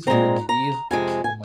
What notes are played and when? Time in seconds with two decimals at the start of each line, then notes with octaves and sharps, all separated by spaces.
0.07 A#2 G#3 C4 A#5
0.49 A#5
0.91 F2 C3 G#3 G#5
1.24 G#5